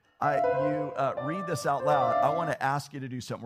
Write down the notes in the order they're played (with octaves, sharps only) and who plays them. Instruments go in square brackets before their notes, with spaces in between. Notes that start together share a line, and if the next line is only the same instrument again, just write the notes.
[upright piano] E5
F5
B4
C5
D5
C5
D5
E5
F5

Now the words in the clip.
I, you uh, read this out loud, I want to ask you to do something.